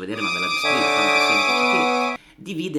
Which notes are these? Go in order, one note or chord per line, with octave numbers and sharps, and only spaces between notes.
D6 D#6
D3 C#5 E5 G#5
B3